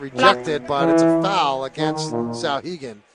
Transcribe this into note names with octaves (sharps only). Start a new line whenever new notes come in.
B2
E3
D#3
A#2